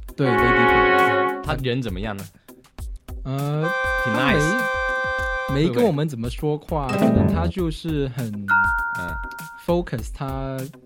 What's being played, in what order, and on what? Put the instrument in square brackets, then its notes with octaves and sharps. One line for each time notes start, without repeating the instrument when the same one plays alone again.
[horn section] G#3 C4 C#4 F#4
[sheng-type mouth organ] C5 G5 D6
[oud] G3 G#3 [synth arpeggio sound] E7
[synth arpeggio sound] E3 A3 C4
[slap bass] F#2 A2
E2
[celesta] A#5 F6 F#6